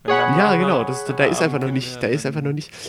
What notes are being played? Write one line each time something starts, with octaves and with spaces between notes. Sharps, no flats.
G#4 C#5 F#5 B5